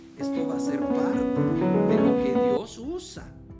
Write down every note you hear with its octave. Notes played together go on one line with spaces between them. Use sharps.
C#4
B3
C#4
D4
C#4
B3
C#4
B3
D3
E3
F#3
G#3
A3
C#4
B3
B3